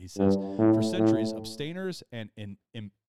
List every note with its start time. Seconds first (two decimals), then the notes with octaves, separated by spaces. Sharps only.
0.18 G2
0.58 A2
0.98 A2